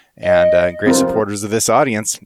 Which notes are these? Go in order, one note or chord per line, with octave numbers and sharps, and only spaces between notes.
D#5
C4 F4 A#4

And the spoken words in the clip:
and uh, great supporters of this audience.